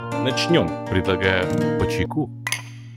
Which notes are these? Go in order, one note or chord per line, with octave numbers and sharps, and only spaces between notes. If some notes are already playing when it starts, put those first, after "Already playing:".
Already playing: A#2 F4
D4
G4
D4
D4
A#3
D4
A#3
D#3
A#3
A#3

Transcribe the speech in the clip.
начнем. Предлагаю по чайку.